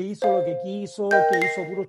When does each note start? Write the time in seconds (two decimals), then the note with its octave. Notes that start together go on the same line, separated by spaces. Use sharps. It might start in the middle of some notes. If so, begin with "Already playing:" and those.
0.22 C5 F5
1.11 A#4 D#5 G5 G6
1.33 A#6
1.42 C7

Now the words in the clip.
hizo lo que quiso, que hizo puros